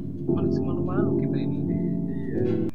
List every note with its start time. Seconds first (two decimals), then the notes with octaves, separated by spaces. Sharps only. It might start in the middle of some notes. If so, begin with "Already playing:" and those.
Already playing: G1 F2 C#3 F3 A3
0.28 G1 F2 C#3 F3 A3
0.96 G1 F2 C#3 F3 A3
1.64 G1 F2 C#3 F3 A3
2.33 A#1 A2 F#3 B3